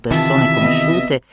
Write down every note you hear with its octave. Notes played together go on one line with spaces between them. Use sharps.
C3 D#3 E3 F4 E5 A5
B3 D#5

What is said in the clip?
persone conosciute